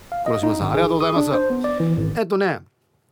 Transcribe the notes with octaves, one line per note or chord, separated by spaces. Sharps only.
F5
D#5
D#4
G#1
G#4
D#6
D4
C5
B3
D5
E3
G#1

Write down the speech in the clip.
黒島さんありがとうございます。えっとね